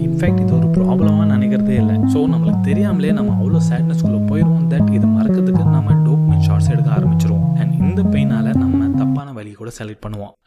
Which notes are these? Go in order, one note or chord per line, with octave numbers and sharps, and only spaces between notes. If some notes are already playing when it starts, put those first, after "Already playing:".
Already playing: C#3 E3
G#2 F#3
E3
F#3
G#2 G#3
G#2 A3
C4
E3
G#3
G#2 F#3
G#3
F#3
G#3
G#3
G#2 F#3
E3
E3
G#2 G#3
E3
G#2 G#3
A3
F#3
G#2 E3
D#3
D#3
F#2
C#3
F#3
F#2 E3
C#3
F#2 F#3
G#3
C#3
A3
F#2 C4
C#4
C#3 C4